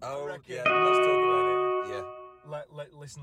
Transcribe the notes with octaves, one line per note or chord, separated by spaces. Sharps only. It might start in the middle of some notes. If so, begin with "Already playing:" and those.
F#4 D#5